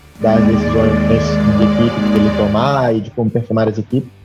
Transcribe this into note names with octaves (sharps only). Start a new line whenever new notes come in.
D#2 G#3 D5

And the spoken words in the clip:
das decisões de equipe que ele tomar e de como performar as equipes.